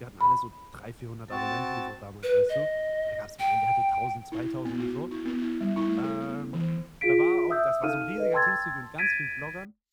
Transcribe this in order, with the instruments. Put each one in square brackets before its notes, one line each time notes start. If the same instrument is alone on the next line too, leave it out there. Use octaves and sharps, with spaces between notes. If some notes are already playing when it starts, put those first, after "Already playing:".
[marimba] B5
[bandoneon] C4 F#4 [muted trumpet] A5
[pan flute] B4
D#5
G5
[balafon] E4
B3
F#4
E4
B3
E4
G3
E4
A3
A4
B3
E3
[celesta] F4 G#4 F5 B6 D7
E5 D#6 E6 G6
D#4 A4 F5 F6 D#7
A4 B4 D#5
G5 A5 C6 E6 G#6 A6
G#6 A6 B6 D7 D#7